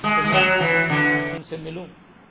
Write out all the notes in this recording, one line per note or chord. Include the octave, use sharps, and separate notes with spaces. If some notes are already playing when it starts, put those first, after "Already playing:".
G#3
G#3
F#3
E3
D3